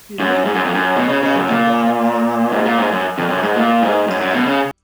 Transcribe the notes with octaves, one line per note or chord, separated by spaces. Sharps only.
F#2
G#2
F#2
F2
F#2
B2
C#3
C#3
F#2
A#2
G#2
A#2
G#2
F#2
F2
F#2
G#2
A#2
G#2
F#2
F#2
B2
C#3